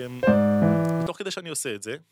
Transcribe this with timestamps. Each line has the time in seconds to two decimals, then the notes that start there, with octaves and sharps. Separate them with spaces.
0.23 C5
0.27 G#2 D5
0.62 E3